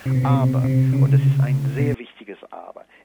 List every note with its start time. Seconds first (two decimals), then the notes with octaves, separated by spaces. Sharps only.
0.06 C3
0.15 B2
0.23 C3
0.35 C3
0.64 C3
0.93 C#3
1.79 B2